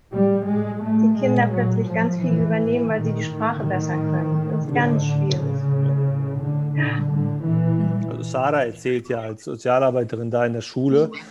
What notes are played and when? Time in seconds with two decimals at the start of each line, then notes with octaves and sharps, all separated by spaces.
0.12 A2 G3
0.47 A2 G#3
0.82 A2 A3
1.17 A#2 G#3
1.52 A#2 F#3
1.86 A2 F3
2.21 A#2 E3
2.56 A2
2.91 A#2 D#3
3.27 A2
3.61 A2 D#3
3.96 A2
4.31 A2
4.66 A2 D3
5.01 A2
5.36 A2 C#3
5.71 A2
6.05 A2
6.40 A2 D3
6.75 A#2 D3
7.10 A2 D3
7.45 A#2 E3
7.80 A#2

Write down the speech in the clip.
Mhm. Die Kinder plötzlich ganz viel übernehmen, weil sie die Sprache besser können. Das ist ganz schwierig. Genau, genau. Mhm. Also Sarah erzählt ja als Sozialarbeiterin da in der Schule